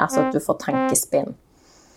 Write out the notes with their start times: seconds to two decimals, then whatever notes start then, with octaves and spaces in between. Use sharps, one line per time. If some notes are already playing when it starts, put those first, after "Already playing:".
0.11 C4
0.72 C4